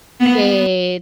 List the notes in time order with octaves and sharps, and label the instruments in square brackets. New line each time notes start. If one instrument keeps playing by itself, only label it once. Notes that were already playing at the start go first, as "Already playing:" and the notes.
[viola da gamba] B3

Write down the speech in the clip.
que